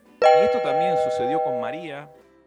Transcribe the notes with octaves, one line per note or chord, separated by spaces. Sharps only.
B4 D#5 G5